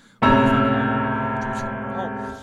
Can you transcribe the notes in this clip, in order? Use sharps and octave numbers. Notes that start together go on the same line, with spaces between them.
C#2 A2 C3 C#4 A#5 E6